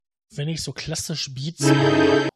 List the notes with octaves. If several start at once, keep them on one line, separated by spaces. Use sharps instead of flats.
C#3 D#4 E4 G#4 A4 G6